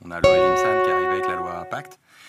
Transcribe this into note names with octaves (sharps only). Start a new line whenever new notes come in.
F#4 C#5